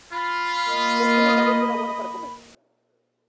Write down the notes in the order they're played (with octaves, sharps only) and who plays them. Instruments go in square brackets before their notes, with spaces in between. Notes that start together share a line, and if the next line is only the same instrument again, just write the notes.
[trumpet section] F4 [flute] B5
[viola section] A#3 D#5